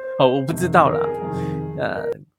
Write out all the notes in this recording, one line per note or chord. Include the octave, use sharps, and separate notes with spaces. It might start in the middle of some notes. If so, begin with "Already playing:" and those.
Already playing: C5
F2 C3 D#3
A#4
G#4
F2 C3 D#3
A#4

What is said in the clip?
哦，我不知道啦，呃，